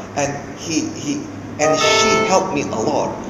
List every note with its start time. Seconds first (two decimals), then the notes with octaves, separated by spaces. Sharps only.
1.63 D#3 D#5
1.80 C3 A4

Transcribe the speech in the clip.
and he, he and she helped me a lot.